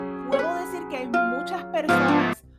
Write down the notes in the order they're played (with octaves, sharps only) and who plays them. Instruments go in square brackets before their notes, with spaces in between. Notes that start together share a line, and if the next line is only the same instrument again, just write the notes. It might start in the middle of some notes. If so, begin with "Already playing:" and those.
Already playing: [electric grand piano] F#3 C#4 G#4
[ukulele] C#5
B4
F4
[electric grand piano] G#2 F3 B3 [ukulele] F4
[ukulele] D4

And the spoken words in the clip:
Puedo decir que hay muchas personas